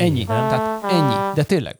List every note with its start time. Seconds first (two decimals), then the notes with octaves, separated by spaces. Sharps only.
0.29 A3
0.83 G3